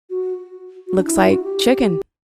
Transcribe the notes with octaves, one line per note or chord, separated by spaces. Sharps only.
F#4
F#4
D4
E4
F#4
G4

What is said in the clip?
Looks like chicken.